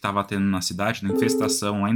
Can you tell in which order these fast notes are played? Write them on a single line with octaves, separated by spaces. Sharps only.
A4 C4 G#4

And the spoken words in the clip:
tava tendo na cidade, na infestação lá em